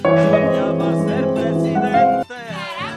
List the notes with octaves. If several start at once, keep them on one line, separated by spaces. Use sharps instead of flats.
E3 C#5
G#3
D#5
C4
E3
E3
G#3
C4
E3
E3
G#3 F#5
C4 F5